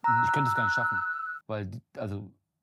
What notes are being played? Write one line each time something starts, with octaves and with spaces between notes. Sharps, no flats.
A#5 E6 F#6